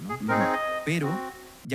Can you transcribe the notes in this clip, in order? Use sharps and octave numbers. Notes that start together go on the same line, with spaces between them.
G#4
C4 D#4 G#4 A#4
C#5
D#5
C4 F#4